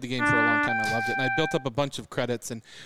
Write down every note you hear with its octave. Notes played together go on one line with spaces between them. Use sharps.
D4
G5